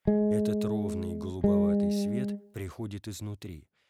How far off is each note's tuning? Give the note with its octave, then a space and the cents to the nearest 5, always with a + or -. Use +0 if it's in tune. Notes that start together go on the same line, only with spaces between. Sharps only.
G#3 +20
G#3 -35